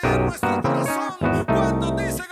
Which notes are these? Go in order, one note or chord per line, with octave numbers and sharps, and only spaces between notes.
B1 F#2 F#3 F#4 G4 D#5
G2 A#3 B3 F#4 F#5 A#5
C#3 E3 A#3 C4
C#4 D#4 C#5
G#1 E2 B3 F#4
C2 A3 D#4